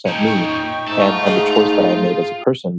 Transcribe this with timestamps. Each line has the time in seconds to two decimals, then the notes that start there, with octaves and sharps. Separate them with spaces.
0.07 A#2 C#4 D#4 G5 A5
0.27 C#6
0.88 G#2 A3 D#4 A4
1.00 F4
1.26 G#4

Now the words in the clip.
me and, and the choice that I made as a person.